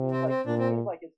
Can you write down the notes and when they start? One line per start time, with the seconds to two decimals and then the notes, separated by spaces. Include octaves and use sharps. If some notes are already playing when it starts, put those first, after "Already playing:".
Already playing: C3
0.11 C4
0.29 C4
0.46 A#2 D4
0.59 C4